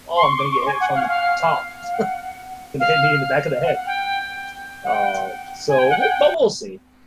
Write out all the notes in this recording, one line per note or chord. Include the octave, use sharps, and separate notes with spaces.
C6
C#6
D6
C#6
G#5
F#5
F5
F5
F5
F#5
F5
F#5
G5
F#5
G5
G#5
G5
F#5
G5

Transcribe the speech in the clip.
Oh, I'm going to get hit from the top. and hit me in the back of the head. Uh, so, but we'll see.